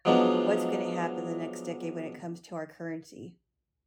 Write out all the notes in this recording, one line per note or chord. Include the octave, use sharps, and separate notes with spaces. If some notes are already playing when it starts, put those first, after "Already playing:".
F3 F#3 G#3 B3 D4 D#4